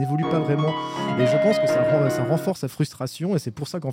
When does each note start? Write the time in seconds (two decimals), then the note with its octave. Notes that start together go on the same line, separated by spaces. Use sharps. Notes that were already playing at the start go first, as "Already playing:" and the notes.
Already playing: F#5
0.23 C#3 F3 A#3 D#4 C#6
0.58 C#6
0.67 B5
0.76 C#6
0.96 C#3 F3 G#3 C#4 B5
1.08 F5
1.19 D#5
1.31 F5
1.50 D#5
1.69 C#3 F3 A#3 D#4 F4
1.88 F4
2.05 F#4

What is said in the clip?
n'évolue pas vraiment. Et je pense que ça, rend- ça renforce sa frustration et c'est pour ça qu'en